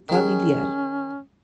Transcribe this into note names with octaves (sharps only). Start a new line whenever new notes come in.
D#3 C#4 G#4